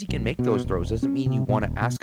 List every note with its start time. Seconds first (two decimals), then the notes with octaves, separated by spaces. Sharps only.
0.09 B1
0.39 B2
0.64 D#1
1.03 C#4
1.26 C3
1.49 B2
1.61 D#1
1.81 B2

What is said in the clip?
he can make those throws doesn't mean you want to ask